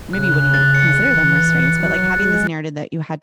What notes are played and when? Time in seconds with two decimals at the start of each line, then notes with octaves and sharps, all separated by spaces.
0.13 C#3 F#6
0.34 F#6
0.54 A6
0.74 C#7
0.94 E3 F#6
1.15 F#6
1.36 A6
1.56 C#7
1.76 F#3 F#6
1.97 F#6
2.16 G#3 A6